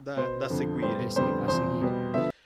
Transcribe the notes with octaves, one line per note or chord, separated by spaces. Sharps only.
B2 B3 C5
F2 D3 F3
A2 G3 B3 C5
F2 D3 G3 B3 C5
E2 C3 F3 C5
B2 G3 B3
D3 F3 B3 E5